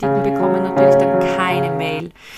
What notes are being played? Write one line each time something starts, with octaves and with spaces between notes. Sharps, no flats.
C#3
F#3
C#3 C#4
F#3
C#3